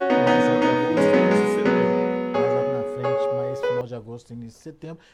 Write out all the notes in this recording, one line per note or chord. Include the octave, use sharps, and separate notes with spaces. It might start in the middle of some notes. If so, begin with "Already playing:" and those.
Already playing: C#4 F#4
B3 D#4
B3 D#4
B3 D#4
G#3 C#4
F#3 B3
G#3
F#3 B3
G#4 C#5
G#4 C#5
B4